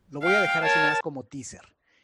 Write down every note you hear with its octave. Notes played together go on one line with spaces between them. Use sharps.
F5 G5
A#4 C#5 A5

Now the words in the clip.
Lo voy a dejar así nada más como teaser.